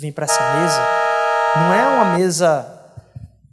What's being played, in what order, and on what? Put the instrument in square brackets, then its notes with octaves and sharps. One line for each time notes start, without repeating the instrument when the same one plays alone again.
[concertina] A#4 D#5 E5 G#5 A#5